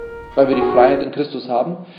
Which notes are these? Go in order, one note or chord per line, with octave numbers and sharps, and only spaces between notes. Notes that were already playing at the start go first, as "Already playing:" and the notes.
Already playing: A#4
F#4
G#4
F#4
C#4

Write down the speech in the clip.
weil wir die Freiheit in Christus haben,